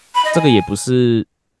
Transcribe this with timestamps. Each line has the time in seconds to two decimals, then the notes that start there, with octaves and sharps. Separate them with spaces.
0.15 B5
0.25 D#5
0.34 G#5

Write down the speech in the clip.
这个也不是